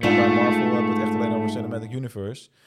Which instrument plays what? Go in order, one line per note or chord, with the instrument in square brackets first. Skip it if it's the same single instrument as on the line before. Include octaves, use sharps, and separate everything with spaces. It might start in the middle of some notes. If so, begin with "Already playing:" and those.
[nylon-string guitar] G#2 D4 F4 [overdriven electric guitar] A3